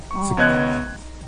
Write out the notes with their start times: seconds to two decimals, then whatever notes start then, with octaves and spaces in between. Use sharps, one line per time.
0.11 C#6
0.37 C#2 B3 C#5 D#5 F#6 G#6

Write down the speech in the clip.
すあ。